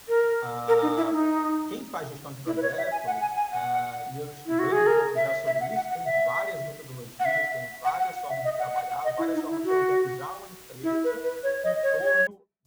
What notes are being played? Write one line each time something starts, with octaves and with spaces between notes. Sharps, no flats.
A#4
A#4
D#4
E4
D#4
E4
B4
C#5
E5
G#5
F#5
G#5
G#5
F#5
E4
F#4
G#4
A#4
E5
E5
F#5
F#5
F#5
E5
F#5
E5
F#5
F#5
F#5
E5
D#5
F#5
F#5
F#5
D#5
E4
D#4
E4
F#4
E4
B4
B4
C#5
D#5
C#5
C#5